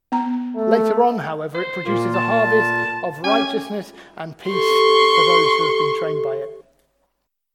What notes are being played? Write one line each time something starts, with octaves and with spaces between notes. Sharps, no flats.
B3 A#5
A3
C5
A#2 A#3 F4
A5
C#4 G4 G#5
G4 A4 C6 C#6